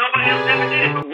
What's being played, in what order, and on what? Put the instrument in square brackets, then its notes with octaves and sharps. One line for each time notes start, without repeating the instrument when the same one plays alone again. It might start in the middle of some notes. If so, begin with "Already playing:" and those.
[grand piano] B2
[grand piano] C3 [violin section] G#4 B4 D5 G#5
[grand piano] C3
D3